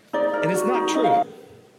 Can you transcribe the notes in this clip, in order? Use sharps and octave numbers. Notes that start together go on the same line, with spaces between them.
D#4 D5
A#4
F#4
D#4
D#4 D#5
F5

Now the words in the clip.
And it's not true.